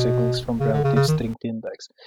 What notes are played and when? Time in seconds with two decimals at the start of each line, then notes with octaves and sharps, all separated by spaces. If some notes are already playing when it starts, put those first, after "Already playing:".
Already playing: B2
0.60 C#3
0.72 D3
0.84 C#3
0.96 C#3
1.08 D#3